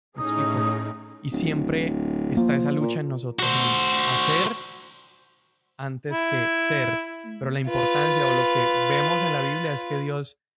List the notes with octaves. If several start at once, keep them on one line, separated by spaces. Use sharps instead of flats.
A2 C#4 D#4 G#4 D#6
D1
F3 A#3
A#2
F#4 C5
E4
F4 B4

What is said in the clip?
¿Me explico? Y siempre está esa lucha en nosotros en hacer antes que ser. Pero la importancia o lo que vemos en la Biblia es que Dios